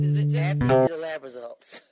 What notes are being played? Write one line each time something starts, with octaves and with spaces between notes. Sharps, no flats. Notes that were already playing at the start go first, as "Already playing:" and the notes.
Already playing: D3
B2
C3